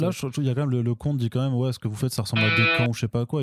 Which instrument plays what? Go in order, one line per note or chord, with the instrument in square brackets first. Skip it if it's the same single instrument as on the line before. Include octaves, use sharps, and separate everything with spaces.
[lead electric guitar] E3